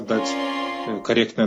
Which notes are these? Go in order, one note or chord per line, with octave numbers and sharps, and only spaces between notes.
C4 C#4 F4 A#4 D5 C6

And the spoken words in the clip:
дать э, корректный